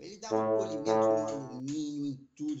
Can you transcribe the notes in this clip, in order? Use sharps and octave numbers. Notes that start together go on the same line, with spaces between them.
A2
A2